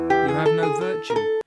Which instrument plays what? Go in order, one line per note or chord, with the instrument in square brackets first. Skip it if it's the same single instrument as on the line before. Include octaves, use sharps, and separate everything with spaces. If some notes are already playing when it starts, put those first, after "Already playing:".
Already playing: [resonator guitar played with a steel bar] E2 E3
G4
G#4
A4
G#4
A4
A#4
A4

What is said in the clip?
you have no virtue,